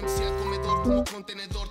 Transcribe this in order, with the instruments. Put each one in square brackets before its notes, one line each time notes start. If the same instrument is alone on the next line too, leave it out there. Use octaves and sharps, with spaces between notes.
[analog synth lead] C3
[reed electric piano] B5
F2 C6
B3 D5